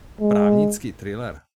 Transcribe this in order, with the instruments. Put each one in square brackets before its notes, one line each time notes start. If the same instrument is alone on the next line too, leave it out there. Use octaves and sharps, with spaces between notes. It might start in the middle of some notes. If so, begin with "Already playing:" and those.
[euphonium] G#3